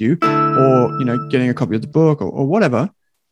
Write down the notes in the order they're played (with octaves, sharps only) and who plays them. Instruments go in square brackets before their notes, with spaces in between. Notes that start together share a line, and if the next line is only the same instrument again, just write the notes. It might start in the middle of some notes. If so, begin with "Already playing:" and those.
[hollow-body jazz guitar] D3 A3 E4 [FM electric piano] E6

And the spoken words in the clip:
you, or you know, getting a copy of the book or, or whatever?